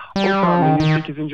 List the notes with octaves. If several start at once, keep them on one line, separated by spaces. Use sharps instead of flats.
G3
F3
D#3
D#3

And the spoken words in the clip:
O kanunun 108.